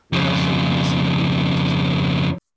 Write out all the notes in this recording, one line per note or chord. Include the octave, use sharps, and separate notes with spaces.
F2 C#3